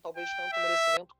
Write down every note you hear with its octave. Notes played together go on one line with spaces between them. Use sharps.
G5
E5